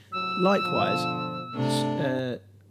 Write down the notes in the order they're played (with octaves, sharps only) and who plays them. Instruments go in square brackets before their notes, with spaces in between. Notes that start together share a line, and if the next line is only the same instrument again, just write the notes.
[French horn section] A2 C3 F#3 [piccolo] E6
[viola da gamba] B2 [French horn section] D3 F3
[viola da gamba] C3 D4 [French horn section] A3